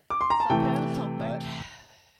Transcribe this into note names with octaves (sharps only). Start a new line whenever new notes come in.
D6
C6
A#5
A5
C3 E3 A3 G5